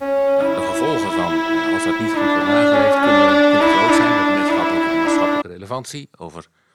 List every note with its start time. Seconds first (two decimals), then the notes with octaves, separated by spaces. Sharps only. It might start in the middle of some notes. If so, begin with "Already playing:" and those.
Already playing: C#4
0.42 E4
2.16 D4
2.45 D4
2.74 C#4
3.03 D4
3.32 D4
3.61 E4
3.90 D4
4.49 E4
5.07 D4